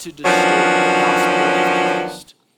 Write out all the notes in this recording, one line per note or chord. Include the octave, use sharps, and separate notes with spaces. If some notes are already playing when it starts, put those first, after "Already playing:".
D#3 F3 F#3 B3 C#4 D4